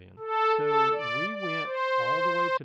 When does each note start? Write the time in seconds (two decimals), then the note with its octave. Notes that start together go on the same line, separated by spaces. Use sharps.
0.19 A4
0.56 A4
0.92 D5
1.30 D5
1.66 C5